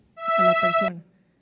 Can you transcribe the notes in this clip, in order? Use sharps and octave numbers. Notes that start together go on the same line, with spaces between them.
E5